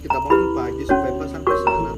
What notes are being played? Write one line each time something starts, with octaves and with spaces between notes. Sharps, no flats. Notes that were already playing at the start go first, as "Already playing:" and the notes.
A#5
E4 G4 B4 B5
C#4 F#4 C#5
F#4 A#4 C#5 C#6
A#5